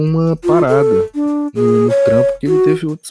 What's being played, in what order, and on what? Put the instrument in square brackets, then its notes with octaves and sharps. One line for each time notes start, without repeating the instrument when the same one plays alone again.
[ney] F4
A4
D4
G#4
C#5
F#4